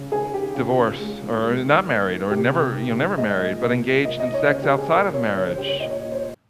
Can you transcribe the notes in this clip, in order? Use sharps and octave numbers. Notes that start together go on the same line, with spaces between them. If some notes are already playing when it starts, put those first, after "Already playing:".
Already playing: C#3
D#3 G#4
D#3 G4
C#3 F4
C#3
G#3
D#3
G#3
D#3
A#3
D#3
C3 G4
C3
D#3
D#3
G#3 D#5
A#2
C3
C3
A#3 D#5
D#5
D#3
C#5
C#3 C5
G4
C#3
G#4
A#2 A#4
A#2 C#5
C#3 C#5
C5
C#3 G4
C#5
A#2 D#5
C#5
A#2
C5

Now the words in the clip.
divorced, or not married, or never, you know, never married, but engaged in sex outside of marriage?